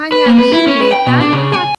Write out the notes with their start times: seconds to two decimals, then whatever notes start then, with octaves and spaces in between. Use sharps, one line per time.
0.12 B4
0.26 A#3
0.38 B4
0.53 E4
0.67 C#4
0.81 B4
0.92 G5
1.07 B2
1.20 D4
1.33 C#3
1.53 G#5